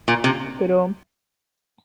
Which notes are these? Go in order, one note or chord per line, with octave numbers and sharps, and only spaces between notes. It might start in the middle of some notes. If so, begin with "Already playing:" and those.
A#2
C3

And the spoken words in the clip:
Pero